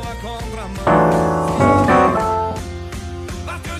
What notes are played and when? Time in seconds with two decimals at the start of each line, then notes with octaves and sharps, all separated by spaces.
0.86 E3 F#3 A3 D4 D#4 F4
1.60 G1 C#4 C#5
1.88 F#3 B3 C4 F#4 C5 D5
2.15 A4 E5